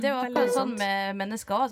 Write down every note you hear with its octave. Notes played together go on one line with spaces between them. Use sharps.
B4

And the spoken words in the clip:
Det er jo akkurat sånn med mennesker òg.